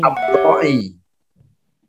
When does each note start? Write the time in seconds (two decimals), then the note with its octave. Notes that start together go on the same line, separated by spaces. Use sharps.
0.17 F#5
0.22 E5
0.28 G4
0.34 C#5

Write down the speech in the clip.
Abdoi.